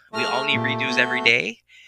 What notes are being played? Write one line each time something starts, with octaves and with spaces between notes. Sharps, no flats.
A3 G#4 F6 A#6
A#2 G4
B3 F#4 G6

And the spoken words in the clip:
We all need redos every day